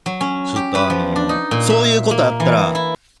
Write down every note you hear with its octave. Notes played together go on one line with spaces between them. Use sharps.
F#3
C#4
G4
B4
F3
D4
D#4
A#2
E5
A#3
E3
E4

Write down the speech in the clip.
ちょっとあのーそういうことあったら、